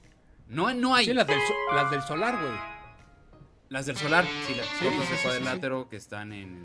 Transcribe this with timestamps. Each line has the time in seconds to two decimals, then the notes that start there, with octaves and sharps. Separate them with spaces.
1.28 G#4 C#5 B5 C6
1.67 F5 D6 F#6
2.12 G#3 E4 G#4 D#6
3.96 G3
4.08 A4
4.21 D3
4.45 C#5
4.62 D4
4.80 F#3
5.00 F3
5.13 C#5
5.43 G2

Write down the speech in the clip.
No, no hay. Sí, las del, las del solar, güey. Las del solar, sí, las Sí, tortas sí, del sí, sí, cuadrilátero que están en